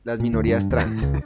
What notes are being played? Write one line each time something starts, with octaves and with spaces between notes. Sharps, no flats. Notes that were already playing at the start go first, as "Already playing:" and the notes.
A#2
D2
G2
D#2
A2
C#2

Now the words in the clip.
Las minorías trans.